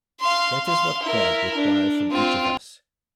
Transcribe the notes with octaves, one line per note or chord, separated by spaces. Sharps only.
F5 C6
F5 C6
E4 A#4
D4
C4 F4